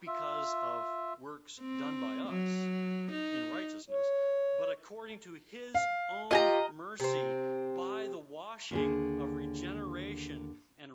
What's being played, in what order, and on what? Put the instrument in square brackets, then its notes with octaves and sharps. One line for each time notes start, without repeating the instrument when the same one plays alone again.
[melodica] F4 E5
[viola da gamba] C4
F#3
D#4
[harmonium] C#5
[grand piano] F5
[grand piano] F4 G4 [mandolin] D#5 G#5 A#5
[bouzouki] C3 C4
[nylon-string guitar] D#2 D3 G#4